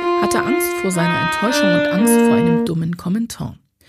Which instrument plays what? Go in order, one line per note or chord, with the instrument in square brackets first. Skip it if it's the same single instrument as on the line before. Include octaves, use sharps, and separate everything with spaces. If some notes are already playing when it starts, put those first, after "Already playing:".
Already playing: [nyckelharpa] F4
F4
D#4
D4
A#3